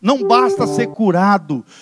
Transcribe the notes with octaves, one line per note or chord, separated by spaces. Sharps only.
G4
D3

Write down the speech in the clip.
Não basta ser curado,